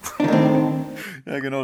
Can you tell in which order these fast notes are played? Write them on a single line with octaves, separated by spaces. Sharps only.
D4 D#3 A2 C4